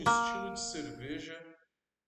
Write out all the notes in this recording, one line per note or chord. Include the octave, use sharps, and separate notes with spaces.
A#3